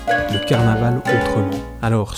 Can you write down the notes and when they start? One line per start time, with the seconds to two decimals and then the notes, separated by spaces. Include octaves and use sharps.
0.07 D4 B4 C#5 F5 G#6
0.33 F#7
0.52 F#3 A3 F#4
1.05 G#3 C#4 B4 G5 A6